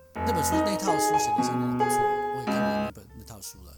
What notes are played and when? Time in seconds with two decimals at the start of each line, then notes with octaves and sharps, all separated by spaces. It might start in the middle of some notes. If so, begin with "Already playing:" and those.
0.16 F1
0.52 D#4
0.87 G#4
1.14 G#5
1.38 B2
1.80 G#4
2.47 C#2